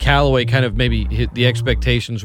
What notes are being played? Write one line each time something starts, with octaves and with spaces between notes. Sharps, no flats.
A1
A#2
F1
B1
A#2
A#1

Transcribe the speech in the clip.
Callaway, kind of maybe the expectations